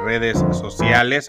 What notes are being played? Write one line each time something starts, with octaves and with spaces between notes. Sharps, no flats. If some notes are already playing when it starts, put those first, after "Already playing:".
Already playing: A#4 A#5
G1 F2 D3 F3
A2 E3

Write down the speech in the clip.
redes sociales,